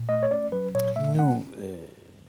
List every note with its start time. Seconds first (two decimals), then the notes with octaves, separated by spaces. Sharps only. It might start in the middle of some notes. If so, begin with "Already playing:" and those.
Already playing: A#2
0.09 A3 D#5
0.23 C#5
0.31 C#4 D5
0.52 F#3 B4
0.75 A#2 C#5
0.96 A3 E5
1.18 C#4 F#5